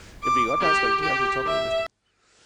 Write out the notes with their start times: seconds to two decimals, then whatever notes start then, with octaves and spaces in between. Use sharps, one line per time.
0.23 D6
0.61 G4
1.01 G4
1.47 E5